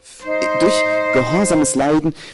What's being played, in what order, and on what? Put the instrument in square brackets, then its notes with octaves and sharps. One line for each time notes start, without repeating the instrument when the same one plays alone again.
[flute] D#4 [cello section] C5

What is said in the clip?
durch gehorsames Leiden